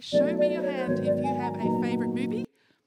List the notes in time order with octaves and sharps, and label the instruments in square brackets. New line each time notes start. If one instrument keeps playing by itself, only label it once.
[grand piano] B2 F#3 A3 C4 D#4 [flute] D5
[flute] D5
C5
C#5
C5
[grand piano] G#2 D#3 F#3 B3 [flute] C#5
[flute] D5
G#5
A#5
[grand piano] A#2 F#3 B3 D#4 [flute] A#5